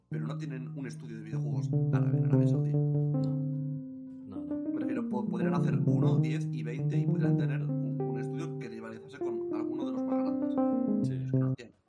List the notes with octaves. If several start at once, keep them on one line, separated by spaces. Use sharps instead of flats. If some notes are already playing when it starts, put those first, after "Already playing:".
D#3
D3
C3
D3
C3
D3
C3
D3
D3
D3
C4
D4
D4
D#4
C4
A#3
G#3
F3
F3
D3
C3
C3
D3
D#3
D3
D#3
F3
D#3
D3
C4
G4
F4
D#4
C4
C4
C4
D4
D4
C4
A#3
G#3
C3
C3